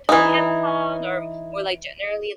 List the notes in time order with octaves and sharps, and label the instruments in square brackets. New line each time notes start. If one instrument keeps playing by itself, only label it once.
[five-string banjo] E3 D#4